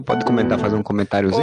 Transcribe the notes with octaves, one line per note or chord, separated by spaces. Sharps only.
A3 F#5
B2
E2
A3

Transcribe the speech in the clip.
Pode comentar, fazer um comentáriozinho?